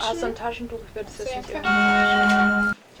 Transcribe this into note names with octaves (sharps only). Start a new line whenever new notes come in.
G#3 F#4 F6